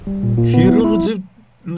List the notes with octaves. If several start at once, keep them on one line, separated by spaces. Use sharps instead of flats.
G3
A#2
A#2
B3
E4
E4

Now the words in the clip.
Chirurdzy,